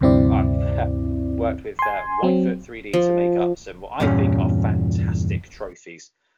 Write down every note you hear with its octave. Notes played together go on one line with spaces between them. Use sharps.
D2 G2 C3 C4 E4 D5
G#5 C6
F#3 C4
F3
E2 G2 A#2 C#4